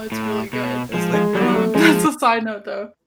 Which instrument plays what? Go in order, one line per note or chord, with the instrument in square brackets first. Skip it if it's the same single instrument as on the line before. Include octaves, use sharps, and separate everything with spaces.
[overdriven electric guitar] A2
B2
[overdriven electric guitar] F3 [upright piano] G#3
[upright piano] G#3
[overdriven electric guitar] F#3 [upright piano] G3
[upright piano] A3
[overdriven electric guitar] F3 [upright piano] G#3